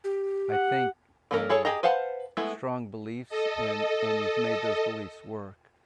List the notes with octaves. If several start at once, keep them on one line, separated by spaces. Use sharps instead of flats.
G4
F#5
F3 A#3 C#4 A4 A#4
E4 G#4 A4 C#5
G4 G#4 D#5 A#5
B4 C5 F5 F#5 A5
G#3 A3 B3 E4
A4 D#5